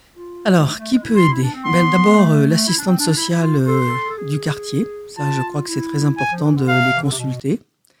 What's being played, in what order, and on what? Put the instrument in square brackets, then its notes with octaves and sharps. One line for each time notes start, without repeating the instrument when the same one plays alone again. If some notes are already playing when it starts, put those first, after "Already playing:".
[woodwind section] F4
G#3
A3
A3
G#3
E4
[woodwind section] F4 [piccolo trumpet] C6
[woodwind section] E4
D4
C4
[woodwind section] B3 [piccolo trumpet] C6
[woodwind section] G#3
A3
E4
D4
C4
D4
E4
E4
F4
[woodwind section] A4 [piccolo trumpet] C6
[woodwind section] A4
A4
G#4
[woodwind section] F4 [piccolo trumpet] A5
[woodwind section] E4
[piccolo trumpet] G#5
[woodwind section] F3
D3
E3
D3
[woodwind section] C3 [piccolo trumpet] F5
[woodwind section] E3
D3
C3
B2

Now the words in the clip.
Alors, qui peut aider? Ben, D'abord, euh, l'assistante sociale euh, du quartier. Ça, je crois que c'est très important de les consulter.